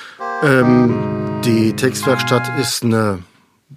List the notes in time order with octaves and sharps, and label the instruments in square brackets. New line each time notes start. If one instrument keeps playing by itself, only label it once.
[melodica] A#3 G4 C5
[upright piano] D2 D#3 F#3 [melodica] D#4 G4
[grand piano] G#2 [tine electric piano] C3 [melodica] D#4
[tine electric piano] B2 C6 [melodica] F5 G#5